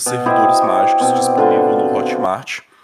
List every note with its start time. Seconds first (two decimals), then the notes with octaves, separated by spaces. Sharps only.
0.06 B2
0.26 E4 G4 C5 D#5
0.62 G4 C#5
1.00 B2 C4
1.37 D3 F4 F#4